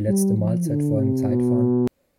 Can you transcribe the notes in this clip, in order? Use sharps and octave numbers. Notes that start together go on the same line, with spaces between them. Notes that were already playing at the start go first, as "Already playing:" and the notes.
G3
F3
D3
C3
B2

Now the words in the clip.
letzte Mahlzeit vor dem Zeitfahren.